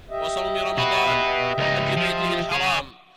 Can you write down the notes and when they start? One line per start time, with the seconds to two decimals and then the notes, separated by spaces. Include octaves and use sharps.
0.10 G4 D#5 E5
0.78 F#4 B4
1.58 C#2 D#4
1.97 F3
2.52 G#4 C#5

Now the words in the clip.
وصوم رمضان وحج بيته الحرام.